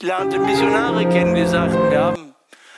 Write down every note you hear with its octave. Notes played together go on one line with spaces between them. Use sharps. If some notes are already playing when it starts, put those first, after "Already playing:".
C#3 G4
G4
C#3
G#4
C#3 A#4
D#4
F3
F3
A1
A1
A1
D#3 C5